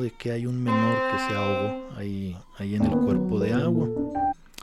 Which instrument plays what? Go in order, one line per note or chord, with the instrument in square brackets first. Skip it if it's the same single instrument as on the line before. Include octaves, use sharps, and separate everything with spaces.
[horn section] C4
[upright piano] D#2
B3
F#3
B4
A#2
A4
D4
G5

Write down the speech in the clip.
De que hay un menor que se ahogó ahí, ahí en el cuerpo de agua.